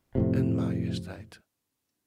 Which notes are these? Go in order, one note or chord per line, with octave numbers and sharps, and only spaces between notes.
F2 A2 C3